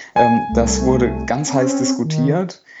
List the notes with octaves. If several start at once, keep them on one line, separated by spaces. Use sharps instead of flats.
G#5
C2 A3
C4 C#4
D#3